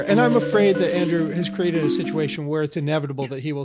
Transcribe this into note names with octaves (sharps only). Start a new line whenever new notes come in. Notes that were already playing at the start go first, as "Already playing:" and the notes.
Already playing: D4
D3 D#4
D5
D4 C5
B4
G3 C5
C5
D4 B4
C5
D4 D#4
G3
G3
G3
D#4
C4 F4
G#3